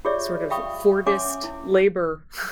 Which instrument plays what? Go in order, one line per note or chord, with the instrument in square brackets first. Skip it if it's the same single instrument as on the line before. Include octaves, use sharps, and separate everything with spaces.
[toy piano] F4 G4 G#4 C#5 D5 E5
E5 F5 G5 B5 C#6 D#6
C#4 C#5 E5 G#5 C6 D6
E4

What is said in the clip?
sort of Fordist labor